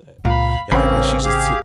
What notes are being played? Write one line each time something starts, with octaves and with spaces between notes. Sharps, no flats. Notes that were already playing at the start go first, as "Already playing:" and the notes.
C#2 A#2 F5 B5
A1 G2 C#3 A#3 C4 C#4 B5 C6
G4 G#4 F5